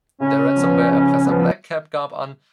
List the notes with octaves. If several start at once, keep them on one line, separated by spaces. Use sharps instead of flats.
C#3 C#4
F3 B3
C#3
F3 B3